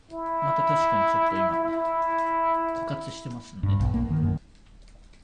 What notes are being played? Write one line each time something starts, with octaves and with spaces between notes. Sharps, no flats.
E4
E4
G2
B1
A#3
D#3
F#2